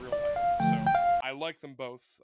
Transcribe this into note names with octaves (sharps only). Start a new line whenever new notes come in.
D5
F5
D3 F3 A3 G5
G5
F5